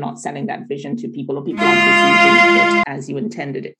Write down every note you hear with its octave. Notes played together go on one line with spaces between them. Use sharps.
G#3 F4